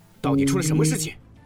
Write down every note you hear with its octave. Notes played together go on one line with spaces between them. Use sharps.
C#3
D#3